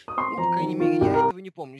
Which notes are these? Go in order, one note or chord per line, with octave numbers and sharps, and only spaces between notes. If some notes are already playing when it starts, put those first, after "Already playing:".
D#6
C4 C6
F3 A#5
D#3
D#3 F4
C2 G4
A#4